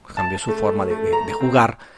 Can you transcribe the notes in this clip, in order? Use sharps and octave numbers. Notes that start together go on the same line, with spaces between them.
A5
A3
A3
A#5
C4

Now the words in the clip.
Cambió su forma de, jugar